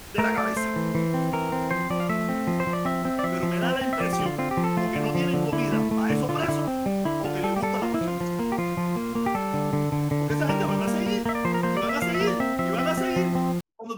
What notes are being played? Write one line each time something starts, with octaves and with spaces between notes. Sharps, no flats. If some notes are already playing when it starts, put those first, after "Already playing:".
A3 A#4
A3 D5
A3 C5
E3
E3
C4
E3 A#4
C4
F3 C5
F3 D5
F5
A3 E5
C4
F3
C5
F3
D5
C4 E5
C4
D5
F3 E5
F3
C4
C4
E5
F3 D5
G4
D3
F4
C4 F4
G4
F3
A4
A3 F4
D3
F3
D3
D3 E4
A3
A3
D3
D3 F4
F4
D3 E4
C4
G3
D3 E4
D3 F4
G3 A4
G4
G3 A4
A#3 F4
E4
F3
F4
F3
A#3
G4
F3 F4
F3
A#3
A#3
G4
G3 A4
D3
D3
D3
D3
D3
G3 A#4
G3
A#3
A#3
A#3 E5
D5
F3 C5
A#4
A#3 C5
D5
A#3
E5
F3 F5
E5
A#3
D5
C4 E5
F3 E5
C4 E5
C4
F3
C4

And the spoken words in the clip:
de la cabeza. Pero me da la impresión o que no tienen comida para esos presos o que les gusta la pachanguita. Porque esa gente van a seguir y van a seguir y van a seguir cuando